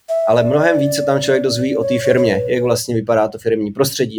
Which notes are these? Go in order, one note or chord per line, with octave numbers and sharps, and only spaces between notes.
E5
D5
C#5
C#5
C#5
B4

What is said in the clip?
ale mnohem více tam člověk dozví o té firmě, jak vlastně vypadá to firmní prostředí,